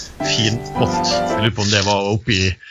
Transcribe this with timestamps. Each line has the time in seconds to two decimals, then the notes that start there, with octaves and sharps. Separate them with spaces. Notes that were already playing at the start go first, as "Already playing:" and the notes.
0.20 D3 G3 D4 E5 G5
0.75 G2 F3 B3 G5 B5
0.93 F5 A5
1.11 D5 F5
1.29 E4 A4 C5 E5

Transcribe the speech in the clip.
fin pott. Jeg lurer på om det var oppi